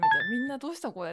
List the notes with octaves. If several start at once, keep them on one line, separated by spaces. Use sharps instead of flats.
A5
G#6
A6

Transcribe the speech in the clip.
みたいな。みんなどうしたこれ？